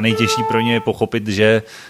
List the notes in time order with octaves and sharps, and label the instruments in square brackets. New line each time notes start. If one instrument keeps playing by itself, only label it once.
[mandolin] A4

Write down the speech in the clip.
nejtěžší pro ně je pochopit, že